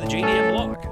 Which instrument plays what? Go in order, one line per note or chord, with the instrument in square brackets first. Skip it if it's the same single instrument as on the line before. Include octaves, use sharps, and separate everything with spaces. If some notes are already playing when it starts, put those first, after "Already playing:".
Already playing: [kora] A2
[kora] C#4 [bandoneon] A4